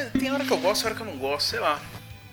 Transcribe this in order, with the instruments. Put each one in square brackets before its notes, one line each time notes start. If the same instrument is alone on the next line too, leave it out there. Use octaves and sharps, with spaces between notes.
[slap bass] C4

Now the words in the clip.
tem hora que eu gosto, hora que eu não gosto, sei lá.